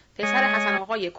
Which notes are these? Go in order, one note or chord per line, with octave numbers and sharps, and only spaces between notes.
G#3 C#5 D#5 G#5